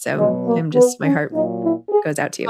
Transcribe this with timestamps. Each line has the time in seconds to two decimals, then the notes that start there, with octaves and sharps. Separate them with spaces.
0.15 B2 F#3 G#3
0.45 A#3
0.74 B3
1.02 C#4
1.31 A#2 F#3 D#4
1.61 E4
1.89 G#4